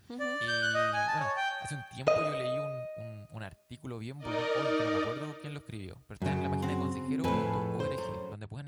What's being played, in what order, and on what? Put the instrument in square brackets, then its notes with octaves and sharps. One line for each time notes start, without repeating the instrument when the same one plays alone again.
[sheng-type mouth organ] D5
G6
F#6
D#5
G#5
A5
C#5
G5
[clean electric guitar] D#5
[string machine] D#4 A#4 D5 D#5
[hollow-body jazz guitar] F#2 C#3
[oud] C4 F#4
[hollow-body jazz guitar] F2 A2 [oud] G#4 A4 B4
[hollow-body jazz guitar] C5
[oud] F#2